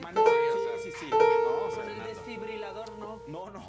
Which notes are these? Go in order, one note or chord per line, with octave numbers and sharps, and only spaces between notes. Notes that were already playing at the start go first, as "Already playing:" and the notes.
A4
A#4
A4
A#4